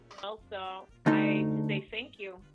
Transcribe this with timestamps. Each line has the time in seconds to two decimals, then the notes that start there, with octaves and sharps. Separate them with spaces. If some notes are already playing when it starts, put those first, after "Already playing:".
1.06 D2 A3 D#4